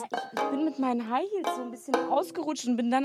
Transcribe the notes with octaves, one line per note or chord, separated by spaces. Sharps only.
F#5 G5
D#3 G#3 C#4
G#3 F4
E3 C4